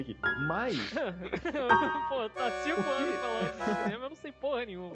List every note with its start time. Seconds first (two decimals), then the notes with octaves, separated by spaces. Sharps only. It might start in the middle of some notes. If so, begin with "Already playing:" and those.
0.23 F6 G#6
1.69 A#5 C#6 D#6 G6
2.36 F#4 C#5 D5 C#6
3.60 F4 B4 E5 G#5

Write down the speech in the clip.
aqui, mas. Pô, tá cinco que- anos falando de cinema, eu não sei porra nenhuma.